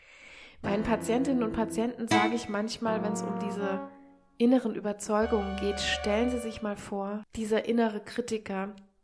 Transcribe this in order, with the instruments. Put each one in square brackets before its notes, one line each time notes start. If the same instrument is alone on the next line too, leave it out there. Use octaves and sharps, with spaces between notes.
[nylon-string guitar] F2 E3
[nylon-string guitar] A3 D#4 [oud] E4 [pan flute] F#5
[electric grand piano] A2 F#3 [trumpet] A#3
[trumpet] C#4
[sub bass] D2 [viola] C#5 F#5 [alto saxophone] D5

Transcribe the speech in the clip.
Meinen Patientinnen und Patienten sage ich manchmal, wenn es um diese inneren Überzeugungen geht, stellen Sie sich mal vor, dieser innere Kritiker